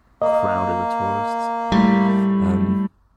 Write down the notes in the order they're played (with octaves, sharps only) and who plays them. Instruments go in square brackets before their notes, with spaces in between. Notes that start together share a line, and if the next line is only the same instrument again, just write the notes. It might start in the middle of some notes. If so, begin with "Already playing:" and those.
[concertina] A#3 [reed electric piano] D#5
[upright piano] A2 [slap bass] G3